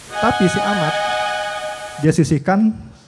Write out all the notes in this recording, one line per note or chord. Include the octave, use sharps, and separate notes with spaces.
D#5 F#5 G#5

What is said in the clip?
Tapi si Amat dia sisihkan